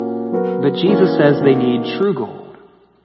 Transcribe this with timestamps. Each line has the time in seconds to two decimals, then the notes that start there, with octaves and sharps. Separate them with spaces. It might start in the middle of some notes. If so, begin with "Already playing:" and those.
Already playing: A#2 A#3 C#4 F#4 A#4
0.32 F#3 B3 F#4 A#4
0.86 E3 A#3 C#4 F#4 A#4
1.40 B2 A#3 D#4 F#4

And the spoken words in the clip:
But Jesus says they need true gold.